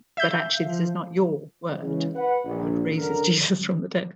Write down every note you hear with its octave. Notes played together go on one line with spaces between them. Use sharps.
E5 F5 G6
F3
C#3 E3 G#3
B4 F#5
A#1
F#2 D3 A4 A#4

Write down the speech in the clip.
but actually, this is not your word. God raises Jesus from the dead.